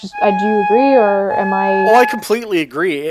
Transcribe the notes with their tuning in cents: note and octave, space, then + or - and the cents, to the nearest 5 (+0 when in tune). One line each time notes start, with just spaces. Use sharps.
G#5 +0
G#5 +40